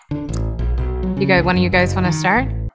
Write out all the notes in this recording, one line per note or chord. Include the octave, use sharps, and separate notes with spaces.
D3
A1
A#1
B1
F#3
C#3
C#2
F#2
F#1
D#3
A1